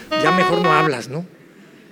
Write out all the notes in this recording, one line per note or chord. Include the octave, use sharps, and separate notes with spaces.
D#4
F#4
F#4
G#4
F#4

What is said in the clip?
Ya mejor no hablas, ¿no?